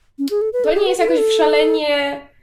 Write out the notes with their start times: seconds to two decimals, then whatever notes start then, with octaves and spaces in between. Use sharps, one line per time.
0.19 C#4
0.30 G#4
0.41 A4
0.53 B4
0.64 A4
0.75 G#4
0.86 B4
0.99 A4
1.08 B4
1.18 A4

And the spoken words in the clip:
to nie jest jakoś w szalenie